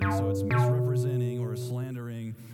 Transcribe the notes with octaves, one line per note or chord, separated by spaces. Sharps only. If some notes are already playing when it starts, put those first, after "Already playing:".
G2
B2